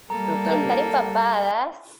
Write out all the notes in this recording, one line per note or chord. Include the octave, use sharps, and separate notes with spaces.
G3 A#3 A4 A#5